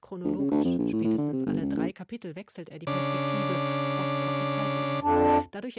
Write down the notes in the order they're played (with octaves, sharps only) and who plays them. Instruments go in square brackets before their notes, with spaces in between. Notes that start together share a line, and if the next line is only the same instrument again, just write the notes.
[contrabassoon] D2
C#3
D2
F2
A#1
A2
A2
D3
C3
G1
C#2
A#1
[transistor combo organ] C#3 D4
[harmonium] F2 D4